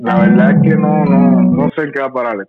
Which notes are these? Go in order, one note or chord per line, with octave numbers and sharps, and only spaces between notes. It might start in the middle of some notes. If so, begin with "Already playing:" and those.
F#3
E3 G#3
C#3
E3
F#3 B3
E3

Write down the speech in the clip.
La verdad es que no, no, no sé qué va a parar.